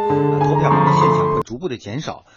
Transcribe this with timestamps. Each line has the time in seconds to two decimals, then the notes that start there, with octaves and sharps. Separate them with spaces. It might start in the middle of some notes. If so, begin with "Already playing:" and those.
Already playing: G#3 A5
0.09 D3
0.41 D3 G#5
0.55 A#5
0.64 C#6
0.71 F3 C6
0.86 B5
0.97 C#6
1.01 A3 C6